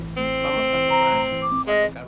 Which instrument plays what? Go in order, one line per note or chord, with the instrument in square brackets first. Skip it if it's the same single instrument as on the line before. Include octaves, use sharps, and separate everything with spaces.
[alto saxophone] C4
[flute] A#5
D6
[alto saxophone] G#3 [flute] D#5